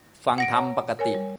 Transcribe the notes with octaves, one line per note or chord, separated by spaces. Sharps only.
F#5 A#6 D7
C#5 A#5
A#4 C#5 G#5
G3